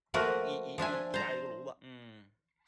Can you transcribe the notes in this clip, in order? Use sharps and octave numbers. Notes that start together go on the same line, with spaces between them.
F3 A3 A#3 F#4 A#4 B4
F3 D4 E5 G#5
C5 A5 A#5